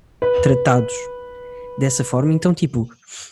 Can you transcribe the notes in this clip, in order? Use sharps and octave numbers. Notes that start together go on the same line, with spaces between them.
B4